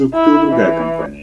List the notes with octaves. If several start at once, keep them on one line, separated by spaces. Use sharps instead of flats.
E4
E3